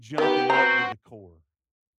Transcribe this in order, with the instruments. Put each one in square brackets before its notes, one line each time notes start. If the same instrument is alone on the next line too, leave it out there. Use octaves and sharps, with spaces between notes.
[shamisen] D#3 [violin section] B3 G4
[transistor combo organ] C4 [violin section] F#4 [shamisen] A#5